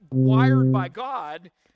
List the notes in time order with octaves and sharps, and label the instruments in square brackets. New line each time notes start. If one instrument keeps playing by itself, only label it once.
[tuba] C3